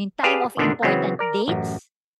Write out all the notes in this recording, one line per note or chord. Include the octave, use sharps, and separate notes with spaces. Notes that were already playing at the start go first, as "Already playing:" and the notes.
G4 G#4 B4 D5 F5 A5
E2 A#2 D3 D#3 D4
C#3 E3 F#3 B3 C4
A#4 D5
A1 F#2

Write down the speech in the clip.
Yung time of important dates.